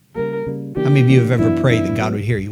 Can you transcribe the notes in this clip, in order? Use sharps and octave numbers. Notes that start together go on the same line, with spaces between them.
C#3 G3 A#3 A#4
C#3 G3 A#3
C#3 E3 A#3 D4 G4
C#3 E3 A#3 D4
F#2 E3 B3 D4 E4
F#2 E3 B3 D4 E4
F#3 B3